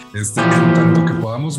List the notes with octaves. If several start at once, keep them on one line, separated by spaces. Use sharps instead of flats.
A#2 E3 F3 G4